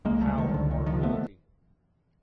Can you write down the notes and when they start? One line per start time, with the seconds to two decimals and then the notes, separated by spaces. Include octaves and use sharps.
0.05 C#2 G#3 A#3
0.21 G3 A3
0.27 C3
0.38 D#3
0.49 C#2 D3
0.71 C#2 D#3
0.86 D#3 F3
0.93 C3
1.03 A3 B3